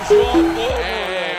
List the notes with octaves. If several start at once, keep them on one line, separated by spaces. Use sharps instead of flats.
G#4
E4